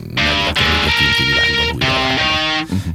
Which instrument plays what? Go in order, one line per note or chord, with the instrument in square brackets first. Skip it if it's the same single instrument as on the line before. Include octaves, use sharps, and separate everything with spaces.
[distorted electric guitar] G2
G#2 D3
A#4 A5
C3
D#3